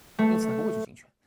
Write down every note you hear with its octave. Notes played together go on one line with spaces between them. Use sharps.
A3